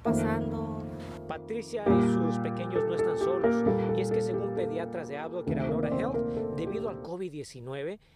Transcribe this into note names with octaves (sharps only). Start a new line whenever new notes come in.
F2 D#3 A3 A#3 A#4
A#2 G3 A#3 G4
A4
A4
G4
A#3 A#4
A#2 G3 A#3 A4
A4
A4
G4
A4
D2 C3 D#3 A3 A4
A#3 A#4
D5
C4 C5
A#3 A#4
A4
G4